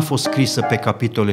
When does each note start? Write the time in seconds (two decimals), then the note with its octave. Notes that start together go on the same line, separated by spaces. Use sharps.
0.25 D#4 D5 G5
0.61 D5 F5 F#5 G#5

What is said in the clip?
fost scrisă pe capitole